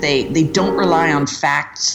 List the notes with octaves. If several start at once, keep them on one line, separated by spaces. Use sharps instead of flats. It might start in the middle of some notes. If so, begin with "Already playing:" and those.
Already playing: F#3 C#4 G4 A#4
F#3 C#4 G4 A#4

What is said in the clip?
They they don't rely on facts.